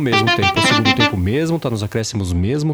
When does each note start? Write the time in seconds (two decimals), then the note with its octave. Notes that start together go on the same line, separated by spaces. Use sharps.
0.13 G4
0.27 F4
0.42 G4
0.57 E4
0.64 C4
0.71 D4
0.85 C4
1.00 D4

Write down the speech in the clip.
mesmo o tempo. É o segundo tempo mesmo, tá nos acréscimos mesmo.